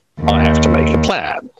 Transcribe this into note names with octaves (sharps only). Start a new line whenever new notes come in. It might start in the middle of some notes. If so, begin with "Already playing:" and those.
D#2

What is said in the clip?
I have to make a plan.